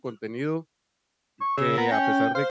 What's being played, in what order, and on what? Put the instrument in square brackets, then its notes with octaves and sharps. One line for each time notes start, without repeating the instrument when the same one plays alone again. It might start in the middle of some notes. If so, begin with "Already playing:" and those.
[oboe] C#6
[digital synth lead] C#3 [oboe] E6
[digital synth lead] B3 [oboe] A#5
[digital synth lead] C#4 [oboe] G5
[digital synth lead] C5 [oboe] F5